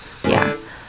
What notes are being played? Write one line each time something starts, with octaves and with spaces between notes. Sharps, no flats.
F#2
F2
D3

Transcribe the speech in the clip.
yeah.